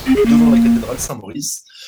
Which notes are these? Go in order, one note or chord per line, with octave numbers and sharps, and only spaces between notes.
C4
G#4
A#3